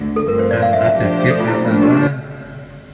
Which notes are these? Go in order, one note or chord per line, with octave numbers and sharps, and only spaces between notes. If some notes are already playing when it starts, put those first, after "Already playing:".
Already playing: D2 D3
A4
G2 F3 A3 C4 A#4
C5
D5
F5
E5
E5
F3 A3 D4 G4 C5
A4
F4
E4
A2 F3 A#3 D4 F4
G4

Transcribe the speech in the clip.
an- ada gap antara